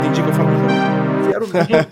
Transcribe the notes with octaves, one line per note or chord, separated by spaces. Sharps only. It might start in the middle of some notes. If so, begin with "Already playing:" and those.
Already playing: C3 D#3 G3
G5